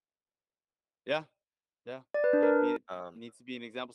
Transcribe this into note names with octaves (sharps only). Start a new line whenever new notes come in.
D5
B4
D4
A#4